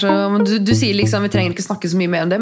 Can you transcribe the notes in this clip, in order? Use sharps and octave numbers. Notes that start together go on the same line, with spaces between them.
D#4
A#4
A2
A2
A2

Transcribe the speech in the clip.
så, men du, du sier liksom, Vi trenger ikke snakke så mye mer om det,